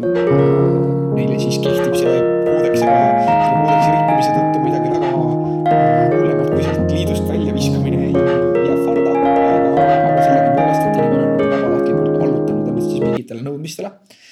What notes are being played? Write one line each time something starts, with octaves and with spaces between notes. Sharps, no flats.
F3 C#5
A#4
C#3 G#4
A#4
F3
F3
G#3
F3
F3 G#4 C#5
F4
A#4 D#5
F3
F4 A#4 D#5
A#2
G#5
C#5 F5
G#3
D#3 F5 A#5
D#3
F5 A#5
D#3
D#3 D#5 G#5
D#3
F4
F4
D#3
F4
F5
D#3 A#4 D#5
F4
G#4 C#5
D#3
F2 A#4 D#5
F2
G#3
G#3
C#3
F3
F4 G#4 C#5
F4
A#4
C#4
C#4 A#4
G#5
C#4 F5
A#4 D#5
F4
D#3 C#5 F5
D#3
D#5
C#5 F5
C#4
D#3 D#5 G#5
G#3
A#4 D#5
C#4
G#3 G#4 C#5
F4
D#3
D#3
G#3
F4
G#3 A#4